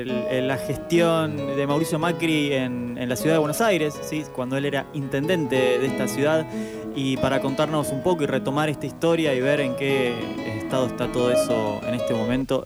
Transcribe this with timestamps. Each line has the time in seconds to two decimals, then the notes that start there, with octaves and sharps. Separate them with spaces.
0.08 A3 D#5
0.30 G#2
0.52 F#3
0.73 D#3
0.94 A3
1.16 G#2
1.37 E2 C#5
1.59 E2
1.70 B4
1.80 E3
2.02 C#3 B4
2.23 E2
2.44 E2
2.66 F#2
2.87 F#2
3.09 G#3
3.20 C#5
3.30 C#3 D#5
3.47 F#2 E5
3.62 D#5
3.73 F#2
3.78 C#5
3.94 C#3 B4
4.16 C#3
4.37 B3
4.58 F#3
4.80 C#3
5.02 C#3
5.23 B2 A4
5.45 B2
5.55 G#4
5.66 B3
5.87 G#3 E4
6.09 B2
6.30 B2
6.52 A3
6.73 D#2
6.94 F#3
7.16 C#3 D#4
7.32 E4
7.38 A3
7.48 E4
7.59 D#2
7.64 F#4
7.80 E2 D#4
8.02 E2
8.23 G#3
8.45 B2
8.66 E2
8.87 E2
9.09 E2 E4
9.25 B4
9.30 E2
9.41 D#5
9.52 E3
9.57 C#5
9.73 C#3
9.89 G#4
9.95 E2
10.06 F#4
10.16 E2
10.21 E4
10.37 C#4 E4
10.59 E2
10.70 D#4
10.80 A3
11.02 D#3 E4
11.18 C#4 D#5
11.34 D#5
11.44 E2
11.50 E5
11.66 D#2 E5
11.82 D#5
11.88 D#2
11.99 C#5
12.10 G#3 B4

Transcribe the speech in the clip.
el- el- la gestión de Mauricio Macri en, en la ciudad de Buenos Aires, ¿sí? cuando él era intendente de esta ciudad, y para contarnos un poco y retomar esta historia y ver en qué estado está todo eso en este momento,